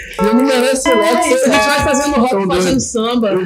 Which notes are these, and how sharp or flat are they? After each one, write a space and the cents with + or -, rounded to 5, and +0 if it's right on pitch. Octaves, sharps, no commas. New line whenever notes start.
A4 +20 C#5 -20
E4 +0 B5 +45
G#5 +40 D6 -45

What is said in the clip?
Eu não merece nada. É isso, a gente vai fazendo rock, fazendo samba.